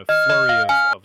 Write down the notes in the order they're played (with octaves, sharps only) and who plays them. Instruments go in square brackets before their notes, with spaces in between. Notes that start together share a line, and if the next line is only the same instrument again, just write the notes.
[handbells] D#5 [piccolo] F6
[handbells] D#5
F5
[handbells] G#5 [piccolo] F6